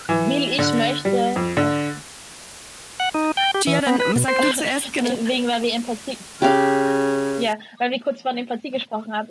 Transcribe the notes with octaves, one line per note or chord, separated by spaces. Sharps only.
E3
D3
G3
F2
D3
F#5
D#4
G5
G4
E3
B3
B4
B2
C5
C#3 G4 F5